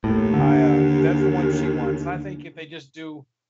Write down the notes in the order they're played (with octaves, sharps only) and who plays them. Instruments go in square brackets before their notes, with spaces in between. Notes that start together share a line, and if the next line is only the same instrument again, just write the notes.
[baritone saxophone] D#2 [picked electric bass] A2
[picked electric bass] D3